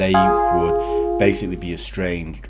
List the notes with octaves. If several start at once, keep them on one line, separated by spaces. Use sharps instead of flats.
F4 G#4